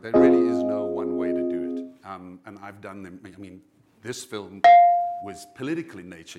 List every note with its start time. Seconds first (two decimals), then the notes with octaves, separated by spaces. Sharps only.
0.14 C4 F4 G#4 D#5
4.64 F5